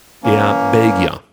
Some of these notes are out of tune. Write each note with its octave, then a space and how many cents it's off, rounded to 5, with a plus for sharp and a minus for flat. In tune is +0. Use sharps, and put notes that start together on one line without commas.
E3 +30 A#3 +0 C#4 +20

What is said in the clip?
der Belgier.